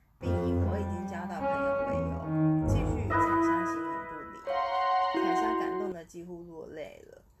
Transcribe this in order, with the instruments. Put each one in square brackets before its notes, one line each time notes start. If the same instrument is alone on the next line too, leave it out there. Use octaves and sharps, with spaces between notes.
[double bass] F2
G3
C#4
E2
D#3
G1 D#2
[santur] E4 B4 D#5 E5
[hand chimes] C#5 F5 [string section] F#5 A#5 C6
[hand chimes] E4 F#4